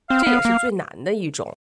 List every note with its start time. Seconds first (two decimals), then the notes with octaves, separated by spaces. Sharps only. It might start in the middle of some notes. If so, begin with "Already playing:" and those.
0.10 C4 F5
0.27 B3
0.45 A#3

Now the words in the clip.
这也是最难的一种。